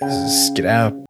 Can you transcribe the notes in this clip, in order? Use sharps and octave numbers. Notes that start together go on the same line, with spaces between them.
C#3 G5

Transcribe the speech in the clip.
skräp